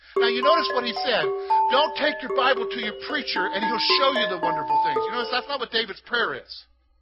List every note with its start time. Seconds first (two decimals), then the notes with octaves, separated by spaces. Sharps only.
0.16 G4
0.43 C6
0.70 D5
0.96 F#5
1.23 G4
1.50 A5
1.77 D5
2.04 D#5
2.30 G4
2.56 G4
2.83 C5
3.10 C5
3.36 D#4
3.63 D#4
3.90 F#4
4.16 D#5
4.43 D#4
4.70 A5
4.96 A4
5.22 C5